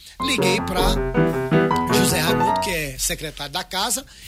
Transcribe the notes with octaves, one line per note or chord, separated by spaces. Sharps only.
F2 C6
C#3 F#3 A#3
F2
C#3 F#3 A#3
C3
E3 G3 B3
C3
E3 G3 B3
E2 B5
B2 G#3 B3
E2
B2 G#3 B3
A5
F#2 A#5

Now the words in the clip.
Liguei para José Raimundo, que é secretário da casa